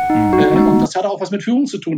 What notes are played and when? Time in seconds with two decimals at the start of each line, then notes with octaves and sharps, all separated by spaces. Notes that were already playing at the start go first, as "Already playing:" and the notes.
Already playing: F#5
0.10 D#4
0.33 F#4
0.56 D#4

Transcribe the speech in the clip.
Mhm. und das hat auch was mit Führung zu tun.